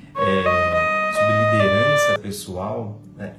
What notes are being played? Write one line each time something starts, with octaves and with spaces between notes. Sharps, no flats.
C#5
D#5
D#5
D#5
D5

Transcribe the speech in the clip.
é, sobre liderança pessoal, né?